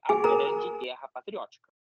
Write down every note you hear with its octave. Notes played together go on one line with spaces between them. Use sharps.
G#4 G#5
A#4 A#5